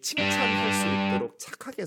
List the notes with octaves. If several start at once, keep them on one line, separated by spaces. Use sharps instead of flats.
G3 D4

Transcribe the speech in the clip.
칭찬할 수 있도록 착하게